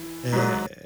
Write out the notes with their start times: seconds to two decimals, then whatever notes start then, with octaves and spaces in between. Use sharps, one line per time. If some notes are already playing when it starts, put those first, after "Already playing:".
Already playing: E3
0.32 G#2 F#3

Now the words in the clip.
eh,